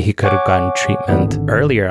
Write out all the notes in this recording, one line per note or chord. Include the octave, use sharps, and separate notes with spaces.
C#5 F#5 G#5 C#6 D6
D#2 A2 G3 B3
G#1 D3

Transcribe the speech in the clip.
he could have gotten treatment earlier.